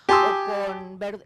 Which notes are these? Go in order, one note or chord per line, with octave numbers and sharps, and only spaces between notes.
G4 G#5 A5 C6 D#6 E6